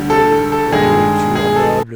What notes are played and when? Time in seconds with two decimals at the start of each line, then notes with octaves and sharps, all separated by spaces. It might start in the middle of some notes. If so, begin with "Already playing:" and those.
Already playing: D2 D3 G3
0.10 A4
0.52 A4
0.72 G2 D#3 G#3 G#4
1.35 G#4
1.56 A4